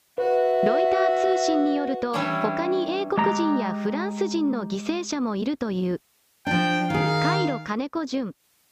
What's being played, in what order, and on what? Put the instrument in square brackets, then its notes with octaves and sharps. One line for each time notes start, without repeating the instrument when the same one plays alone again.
[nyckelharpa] F#4 [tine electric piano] B4 [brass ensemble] E5
[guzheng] E3 G3 B3 C#4 D4 C#5
[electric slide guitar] G#3 G4 A#5
[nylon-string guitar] F3 D4 [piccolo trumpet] G5
[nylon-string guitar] D#3 G#4 [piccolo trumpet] F5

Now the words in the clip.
ロイター通信によると、他に英国人やフランス人の犠牲者もいるという。カイロ金子淳。